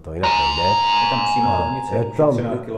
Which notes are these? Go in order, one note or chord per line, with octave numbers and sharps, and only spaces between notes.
G#5 A#5